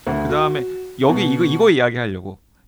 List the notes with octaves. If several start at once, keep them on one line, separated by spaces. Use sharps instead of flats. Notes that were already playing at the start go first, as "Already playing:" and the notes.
D2
F#4
B2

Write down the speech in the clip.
그다음에 여기 이거 이거 이야기하려고